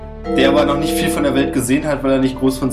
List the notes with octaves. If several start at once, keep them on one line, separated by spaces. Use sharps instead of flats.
G3 E4 A#4 B4 F5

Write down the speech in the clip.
Der aber noch nicht viel von der Welt gesehen hat, weil er nicht groß von